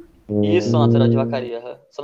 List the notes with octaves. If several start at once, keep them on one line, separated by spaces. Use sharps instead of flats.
G#2
A#2